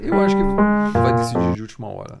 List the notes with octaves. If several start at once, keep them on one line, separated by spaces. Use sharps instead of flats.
G3
G#3
A#2
F2